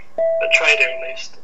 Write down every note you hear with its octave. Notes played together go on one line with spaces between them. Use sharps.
E5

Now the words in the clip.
when trading at least.